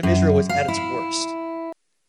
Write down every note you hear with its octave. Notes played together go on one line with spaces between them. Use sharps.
F#2
F5
E4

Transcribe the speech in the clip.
of Israel was at its worst.